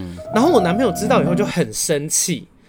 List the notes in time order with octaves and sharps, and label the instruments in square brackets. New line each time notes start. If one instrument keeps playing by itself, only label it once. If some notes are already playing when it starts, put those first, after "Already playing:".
[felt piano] D#5
[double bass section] E2 C3 E3 [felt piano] E5
[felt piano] F5
F#5
E5
D#5
[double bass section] D3 F#3 B3
[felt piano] D5